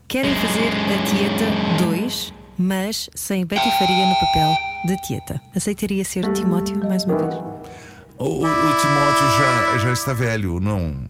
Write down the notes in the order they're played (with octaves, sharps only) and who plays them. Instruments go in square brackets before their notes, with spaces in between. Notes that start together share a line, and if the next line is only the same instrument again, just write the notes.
[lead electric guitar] F#2 G#3
E5 G5
[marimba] G3 A#3 G4 [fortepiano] A3
[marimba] F#3 D#5
[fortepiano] D#3 E3
F#5
[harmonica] E4 D5